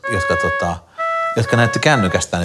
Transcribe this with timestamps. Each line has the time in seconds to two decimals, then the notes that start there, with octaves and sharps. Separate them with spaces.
0.04 C#5
0.99 E5
1.46 C#5
1.93 E5
2.09 C#5